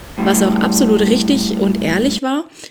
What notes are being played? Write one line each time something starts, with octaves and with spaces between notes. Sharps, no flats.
A2 G3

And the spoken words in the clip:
was auch absolut richtig und ehrlich war.